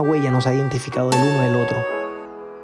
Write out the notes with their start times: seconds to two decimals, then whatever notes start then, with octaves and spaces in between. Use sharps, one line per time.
0.03 G4
1.12 C#5 A5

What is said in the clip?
huella nos ha identificado del uno del otro.